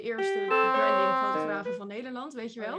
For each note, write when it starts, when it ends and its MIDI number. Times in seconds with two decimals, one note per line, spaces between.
0.18 0.50 67
0.51 1.51 60
0.51 0.67 69
0.74 1.11 73
1.34 1.57 51
1.65 1.75 71